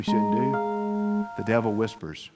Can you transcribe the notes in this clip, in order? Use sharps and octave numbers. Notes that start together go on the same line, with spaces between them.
G#3 A#5
F5